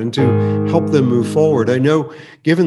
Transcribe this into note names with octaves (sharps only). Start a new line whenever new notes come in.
G#2 D#3 G#3 G#4